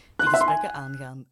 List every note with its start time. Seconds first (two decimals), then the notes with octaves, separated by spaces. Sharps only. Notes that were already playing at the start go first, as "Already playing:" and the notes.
0.19 F#6
0.27 C6
0.34 E5
0.41 C6
0.48 G#5